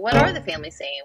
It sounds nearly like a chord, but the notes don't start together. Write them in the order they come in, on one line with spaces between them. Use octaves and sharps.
C#3 A#3 D4 C#4